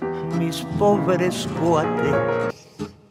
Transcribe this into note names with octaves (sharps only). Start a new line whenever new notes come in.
E2 G4
C#3 E3
E2
C#3 E3
A#1
A#2 F3
A#1 G#4
A#4
A#2 F3 C#5
A#4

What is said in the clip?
mis pobres cuates.